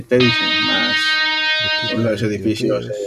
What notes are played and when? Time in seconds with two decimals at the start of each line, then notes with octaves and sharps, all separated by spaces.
0.21 D#4 D#5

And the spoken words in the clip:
te dice más. Vestigios. Uno de los edificios,